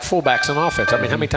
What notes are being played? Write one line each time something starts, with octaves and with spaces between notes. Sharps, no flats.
D6 G6
G#4 D5 D#5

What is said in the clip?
fullbacks on offense. I mean, how many mm-hmm.